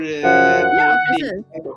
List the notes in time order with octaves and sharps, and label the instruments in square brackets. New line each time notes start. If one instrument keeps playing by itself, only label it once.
[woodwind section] F#2 F3 F#5